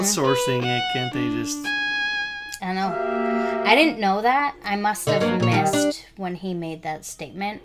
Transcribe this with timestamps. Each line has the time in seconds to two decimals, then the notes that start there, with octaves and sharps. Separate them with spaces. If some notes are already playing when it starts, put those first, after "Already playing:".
0.24 B4
0.63 F#5
1.15 D4
1.65 G#5
2.85 A#3 F#4 G4 E5 F5
5.07 D3 D#4
5.20 G2 F#3 A#3
5.40 A#2 C#5
5.52 D#3 G3
5.73 D4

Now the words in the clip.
outsourcing it, can't they just? I know. I didn't know that. I must have missed when he made that statement.